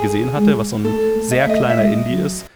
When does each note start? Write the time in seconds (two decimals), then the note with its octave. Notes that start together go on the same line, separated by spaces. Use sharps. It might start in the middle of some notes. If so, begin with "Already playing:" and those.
Already playing: G#4
0.37 G#3
0.84 A3 A4
1.16 A3
1.31 D#5
1.41 E5
1.47 A3 D#5
1.70 E5
1.78 G#3 D#5
2.09 F#3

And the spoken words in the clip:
gesehen hatte, was so ein sehr kleiner Indie ist.